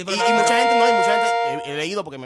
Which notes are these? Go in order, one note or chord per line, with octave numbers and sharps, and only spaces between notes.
A#4 F5